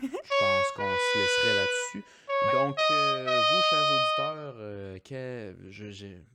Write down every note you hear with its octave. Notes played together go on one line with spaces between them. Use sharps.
C#5
B4
C#5
D#5
D#5